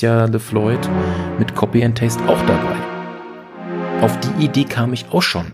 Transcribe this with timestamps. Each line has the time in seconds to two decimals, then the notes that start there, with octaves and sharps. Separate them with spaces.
0.45 F2 D3 F#3
1.96 F3 A#3 D#4 F#4 A#4
3.49 F3 G#3 C4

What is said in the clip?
ja LeFloid mit Copy and Taste auch dabei. Auf die Idee kam ich auch schon.